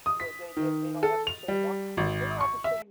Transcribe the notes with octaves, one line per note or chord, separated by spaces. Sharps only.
D#6
B6
D#3
A4
F7
G3
G#1
C#6
E5